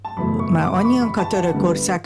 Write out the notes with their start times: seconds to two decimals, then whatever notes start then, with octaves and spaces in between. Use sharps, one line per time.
0.05 A5
0.17 F#1 E2 B2 A3 B5
0.40 C#6
0.62 D6
0.76 B5
0.85 C#6
1.02 B5
1.19 A5
1.36 F#5
1.53 D2 D3 G3 B3